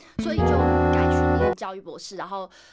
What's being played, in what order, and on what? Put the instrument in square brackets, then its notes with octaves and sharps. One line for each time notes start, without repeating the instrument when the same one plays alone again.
[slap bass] A3
[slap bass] E2 [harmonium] B2 A#3 G#4
[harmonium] C4 D4 F#4
G#3 F#4 B4